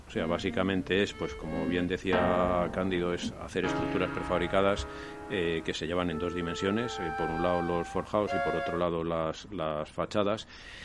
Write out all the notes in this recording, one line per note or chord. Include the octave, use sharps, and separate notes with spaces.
A#3
D3
A4
G#3 C4 C#5
C2 F#2 A3 A#3 C4
C#3 E3 C#4 D#4
A4
G5
C#5 F5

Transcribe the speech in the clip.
O sea, básicamente es, pues como bien decía Cándido, es hacer estructuras prefabricadas eh, que se llevan en dos dimensiones, eh, por un lado los forjados y por otro lado las, las fachadas